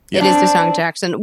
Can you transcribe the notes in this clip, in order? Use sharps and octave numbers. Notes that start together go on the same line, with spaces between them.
C4 D4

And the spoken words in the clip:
It Yeah. is DeSean Jackson.